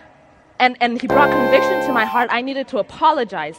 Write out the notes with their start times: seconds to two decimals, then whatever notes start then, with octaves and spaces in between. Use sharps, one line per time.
1.10 C#2 C5 G5 A5 C6